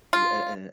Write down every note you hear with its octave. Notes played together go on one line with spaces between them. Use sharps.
F4